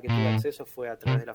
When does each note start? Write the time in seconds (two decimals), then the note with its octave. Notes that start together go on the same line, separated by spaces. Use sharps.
0.08 A#2
0.18 A2
1.06 C3